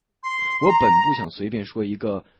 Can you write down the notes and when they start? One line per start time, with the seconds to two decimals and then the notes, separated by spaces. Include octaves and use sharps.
0.23 C6
0.61 C6
0.68 A#5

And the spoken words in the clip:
我本不想随便说一个